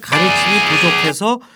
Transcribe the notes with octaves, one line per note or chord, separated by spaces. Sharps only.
G#4 D5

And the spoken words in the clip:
가르침이 부족해서